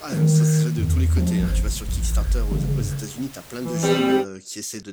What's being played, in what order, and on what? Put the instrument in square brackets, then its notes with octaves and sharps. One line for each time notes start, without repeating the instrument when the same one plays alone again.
[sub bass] D#3
E2
F3
G#1
F1
A1
F#1
C#3
[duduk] E3
[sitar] G3 [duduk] C4